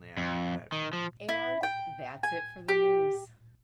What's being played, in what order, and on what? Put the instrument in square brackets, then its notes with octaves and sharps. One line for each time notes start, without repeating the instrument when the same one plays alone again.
[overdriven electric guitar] F2
D#3
F3
[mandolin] E4
G5
G#5
G4